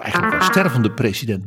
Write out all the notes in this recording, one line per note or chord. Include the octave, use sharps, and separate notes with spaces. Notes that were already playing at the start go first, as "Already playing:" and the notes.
F3
A3
D4
F#3
A#3